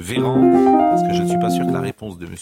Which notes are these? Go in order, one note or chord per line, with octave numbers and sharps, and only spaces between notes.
C3
C4
F4
C4 G4
G5
D#4
F5
F3
F3
F3 F5
C4
C3